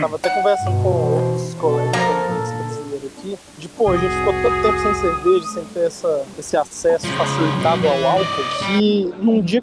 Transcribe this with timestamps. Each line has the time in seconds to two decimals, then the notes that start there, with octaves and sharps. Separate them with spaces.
0.24 F#5
0.60 G2 B2
0.92 E3 C5
1.58 B2 A4
1.93 F3 A#3 A#4
2.29 A#2 A4
3.86 F1 C2 F#4 G#4 D#6
7.04 C#3 F3
7.60 F#2 B2
7.83 E3
8.17 D5 D#5
8.61 G3